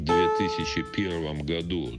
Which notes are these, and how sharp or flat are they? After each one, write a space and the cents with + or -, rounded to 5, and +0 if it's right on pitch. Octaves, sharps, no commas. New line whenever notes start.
A4 -25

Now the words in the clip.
2000 2001 году.